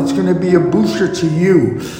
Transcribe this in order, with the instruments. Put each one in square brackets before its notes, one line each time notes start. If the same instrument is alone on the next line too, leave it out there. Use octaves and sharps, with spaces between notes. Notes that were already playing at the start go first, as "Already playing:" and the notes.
Already playing: [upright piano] C#4
F4
E4
E4